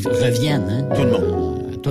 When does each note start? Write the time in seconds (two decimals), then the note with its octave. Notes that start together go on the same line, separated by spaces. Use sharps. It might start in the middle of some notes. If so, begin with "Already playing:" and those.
0.05 B2 A#3 C#4 B4
0.48 G#2 F#3 C#4
0.90 F#2 F3 G#3 B3 C#5
1.01 B4
1.11 A#4
1.22 G#4
1.33 B2 G#3 C#4 F#4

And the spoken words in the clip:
reviennent. Hein, Tout le Euh, monde. tout